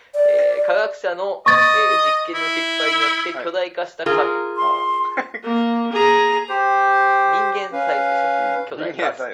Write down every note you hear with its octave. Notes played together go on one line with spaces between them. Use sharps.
D5
D#5 C#6 A6
E4
F4 G#4 A#4
C6
A#3
G#4 A#5
G4 C5
C#4 B4 F5